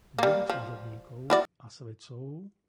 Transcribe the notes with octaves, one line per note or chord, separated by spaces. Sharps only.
G3 A#3
F3
E4 F#4 D5